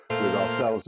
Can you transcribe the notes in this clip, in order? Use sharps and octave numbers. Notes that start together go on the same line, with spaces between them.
A#2 A3 C5 F5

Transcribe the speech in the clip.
with ourselves.